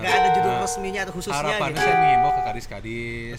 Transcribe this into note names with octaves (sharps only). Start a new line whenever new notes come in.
A4 A#4 C5 F#5
G4 G#4 F#5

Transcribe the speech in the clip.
nggak ada judul nah, resminya atau khususnya Harapannya gitu saya ya. menghimbau ke kadis-kadis,